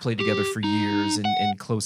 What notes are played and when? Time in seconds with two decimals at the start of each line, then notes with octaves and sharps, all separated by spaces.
0.20 G4
0.64 D#4
1.25 F#5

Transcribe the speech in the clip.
played together for years in, in close